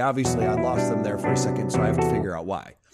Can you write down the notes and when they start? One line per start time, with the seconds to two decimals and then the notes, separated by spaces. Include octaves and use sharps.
0.25 E2 B2 F#3 F#4
0.41 F#4
0.57 E4
0.74 B2 G3 D4
1.24 C3 F#3 B3 D4
1.74 E2 C3 E3 F#4
1.98 F#4 A4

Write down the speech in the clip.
obviously I lost them there for a second, so I have to figure out why.